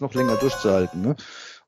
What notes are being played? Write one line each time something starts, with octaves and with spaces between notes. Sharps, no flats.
C5
C#5
G#5
F#5